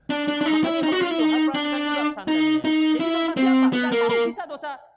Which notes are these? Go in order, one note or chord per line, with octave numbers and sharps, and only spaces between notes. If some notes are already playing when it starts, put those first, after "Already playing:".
D4
D4
D4
D#4
E4
D#4
F#4
F4
E4
D#4
D4
D#4
D#4
E4
C4
B3
A#3
A#3